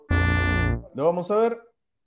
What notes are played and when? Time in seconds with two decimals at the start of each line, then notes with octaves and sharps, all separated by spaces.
0.11 A#1 F2 D4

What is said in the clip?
Lo vamos a ver